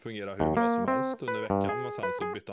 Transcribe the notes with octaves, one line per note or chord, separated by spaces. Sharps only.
D#2
A#3
C4
B4
G2
G#4
B4
G#4